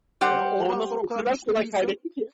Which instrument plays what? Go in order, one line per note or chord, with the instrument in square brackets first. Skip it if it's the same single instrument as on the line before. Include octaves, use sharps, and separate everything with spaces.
[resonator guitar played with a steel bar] G3 G4 C5 F#5